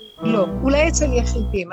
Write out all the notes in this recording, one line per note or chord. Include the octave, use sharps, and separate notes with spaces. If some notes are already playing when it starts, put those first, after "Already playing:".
E3 G3
B1